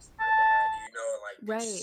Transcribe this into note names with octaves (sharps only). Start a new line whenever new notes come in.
A5